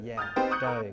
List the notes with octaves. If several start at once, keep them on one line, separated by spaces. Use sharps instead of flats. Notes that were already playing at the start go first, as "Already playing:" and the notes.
D#6 F6 G6 A6
B3 C4 D#4 G4 C5
C#6 D#6 F#6 G6 C#7
A#4 C#6 D#6